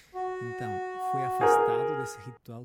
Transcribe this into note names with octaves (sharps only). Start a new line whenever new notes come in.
F#4
G#4 A#4